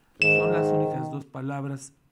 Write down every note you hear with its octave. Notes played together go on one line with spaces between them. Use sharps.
G#2 D#3 E7